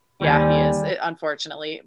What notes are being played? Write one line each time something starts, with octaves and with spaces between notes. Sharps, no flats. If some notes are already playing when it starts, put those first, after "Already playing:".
D#2 G3 C5 G#5